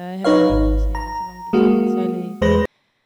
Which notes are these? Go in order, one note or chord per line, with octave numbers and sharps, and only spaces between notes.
D#4 B4 C#5 F5
G#1
A#5
G#3 A#3 F#4
E2 G#3 B4 C5 A#6